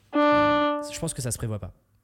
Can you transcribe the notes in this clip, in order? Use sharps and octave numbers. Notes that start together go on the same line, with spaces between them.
D4